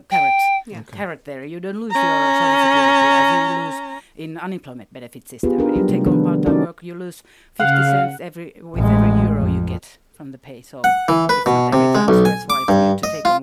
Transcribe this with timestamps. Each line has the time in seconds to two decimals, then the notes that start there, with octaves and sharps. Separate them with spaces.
0.11 G5
1.91 C#4 A#5
5.43 B3 F4 G4 G#4 B4
5.58 D4 D#4 A#4 B4
5.76 F#3 G3 G4
5.89 C3 A3
6.06 D#3 F3 B3 D4 A4 B4
6.46 C#4 D#4 F#4 A4 A#4 D5
7.60 C#3 F5 F#5
8.75 A1 G#3
9.38 F2
10.84 F#5
11.08 E3
11.29 B4
11.46 B2
11.73 C3
11.95 G#3
12.08 B1
12.25 G#5
12.50 D6
12.68 G2
13.03 D#5
13.25 F4